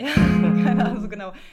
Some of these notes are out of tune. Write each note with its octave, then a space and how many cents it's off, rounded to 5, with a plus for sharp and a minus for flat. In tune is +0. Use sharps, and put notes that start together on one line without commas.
F3 +0 G#3 +0